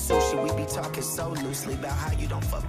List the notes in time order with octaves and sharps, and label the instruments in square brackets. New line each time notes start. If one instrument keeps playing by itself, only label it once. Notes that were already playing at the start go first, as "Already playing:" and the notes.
[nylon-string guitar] G#4 C5 [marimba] A#4 F#5 A#5
[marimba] E5